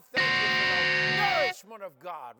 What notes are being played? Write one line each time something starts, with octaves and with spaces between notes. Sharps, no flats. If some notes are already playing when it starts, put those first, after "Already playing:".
F#4 C5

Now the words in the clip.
thank you for the nourishment of God